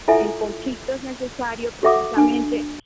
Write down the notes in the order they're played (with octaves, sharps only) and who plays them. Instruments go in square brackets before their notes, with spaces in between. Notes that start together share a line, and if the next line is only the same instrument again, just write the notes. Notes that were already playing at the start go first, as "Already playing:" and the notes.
[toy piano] E4 F4 A4 E5 F#5 G#5
F#4 A4 E5 F#5 D6 D#6
D4 G#5